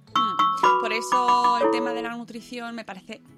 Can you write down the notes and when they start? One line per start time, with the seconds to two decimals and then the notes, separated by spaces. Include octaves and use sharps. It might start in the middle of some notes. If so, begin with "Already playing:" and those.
0.16 C#6 E6
0.39 C#6 E6
0.63 F#4 B4 B5 D6
1.12 B5 D6
1.28 B5 D6
1.44 B5 D6
1.61 E4 A4 C#5